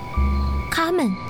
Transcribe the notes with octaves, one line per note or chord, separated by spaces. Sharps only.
C#2